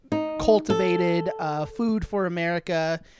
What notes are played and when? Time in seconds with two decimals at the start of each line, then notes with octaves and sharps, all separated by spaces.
0.12 D#4
0.70 A4